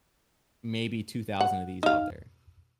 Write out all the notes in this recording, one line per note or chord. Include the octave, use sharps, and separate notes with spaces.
F#5
D#4 F5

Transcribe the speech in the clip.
maybe two thousand of these out there.